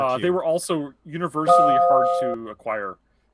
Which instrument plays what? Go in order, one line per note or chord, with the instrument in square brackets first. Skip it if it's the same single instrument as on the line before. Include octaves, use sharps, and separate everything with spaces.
[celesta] C5 F5 D#6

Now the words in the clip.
Uh, they were also universally hard to acquire